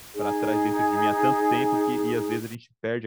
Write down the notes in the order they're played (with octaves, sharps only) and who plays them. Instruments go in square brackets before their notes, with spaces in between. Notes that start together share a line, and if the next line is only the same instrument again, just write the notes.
[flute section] D#4 G#4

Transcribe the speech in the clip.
para trás dentro de mim há tanto tempo que e às vezes a gente perde